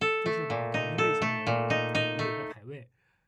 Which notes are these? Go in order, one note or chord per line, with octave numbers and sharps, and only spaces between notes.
A4
A3
A#2
D#4
A4
A3
A#2
D#4
D#4
A3